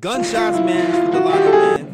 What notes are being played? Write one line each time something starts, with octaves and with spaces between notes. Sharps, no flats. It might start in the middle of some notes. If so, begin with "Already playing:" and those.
F4
F4
E4
F4
F4
F#4
G4
A4
G#4